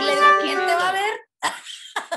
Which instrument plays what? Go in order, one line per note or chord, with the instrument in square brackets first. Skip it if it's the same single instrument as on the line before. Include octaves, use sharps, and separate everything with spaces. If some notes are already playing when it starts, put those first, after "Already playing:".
Already playing: [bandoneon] G4
[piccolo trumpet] D5
[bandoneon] F#4